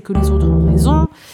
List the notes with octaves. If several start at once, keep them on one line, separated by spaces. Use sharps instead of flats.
D2 G4
E3
D2